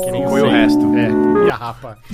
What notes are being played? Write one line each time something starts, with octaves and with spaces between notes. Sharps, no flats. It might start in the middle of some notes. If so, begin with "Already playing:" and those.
Already playing: F#3
A3 C#4
B2 D4
A3
B2 D4 F#4
F#3 F4 G#4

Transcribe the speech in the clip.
Que nem Goku e o resto. É, e a Rapa.